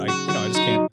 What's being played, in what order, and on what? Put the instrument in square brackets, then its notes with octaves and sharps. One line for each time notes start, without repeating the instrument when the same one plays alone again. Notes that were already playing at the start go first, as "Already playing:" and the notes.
Already playing: [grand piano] C#3 F#3
[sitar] F#4
[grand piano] F#3 [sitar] F#4
[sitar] D#4
[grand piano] F#3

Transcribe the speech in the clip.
I, you know, I just can't.